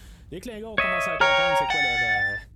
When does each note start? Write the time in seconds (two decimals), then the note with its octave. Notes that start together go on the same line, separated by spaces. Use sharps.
0.78 C#5 D#5 E5
1.21 C#5 G5 A#5 F6
1.70 F#5 A6